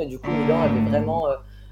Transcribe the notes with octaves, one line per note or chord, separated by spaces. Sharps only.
D3 A#3
G#2 A3